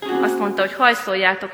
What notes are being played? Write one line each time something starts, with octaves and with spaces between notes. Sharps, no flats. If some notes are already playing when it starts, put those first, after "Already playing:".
A#3 C4 C#4 F#4 G#4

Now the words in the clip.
Azt mondta, hogy hajszoljátok